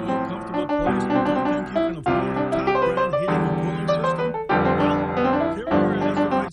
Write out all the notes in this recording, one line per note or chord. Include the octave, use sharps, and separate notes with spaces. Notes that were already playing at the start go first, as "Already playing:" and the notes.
Already playing: B1 A2 F3
C4
D4
D4
C2 B2 G3
D4
C4
D4
C4
D4
E4
C2 C3 G3 F4
D4
E4
G4
C5
B4
C5
D5
E2 D3 G3
D5
C5
B4
A4
F1 F2 D3 G3 G4
C4
D4
B3
C4
D4
E4
E4
G1 G2 D3 F3 D4
D4
D4
C4